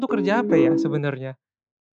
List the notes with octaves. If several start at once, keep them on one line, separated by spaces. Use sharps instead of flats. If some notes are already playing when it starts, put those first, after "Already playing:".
C#4 G#4
G#3
C#4 E4 B4
G#3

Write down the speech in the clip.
tuh kerja apa ya sebenarnya